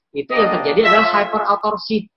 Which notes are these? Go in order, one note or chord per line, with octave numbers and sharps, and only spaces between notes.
A#3 D4 G4 D#5
A3 C#4 F4 E5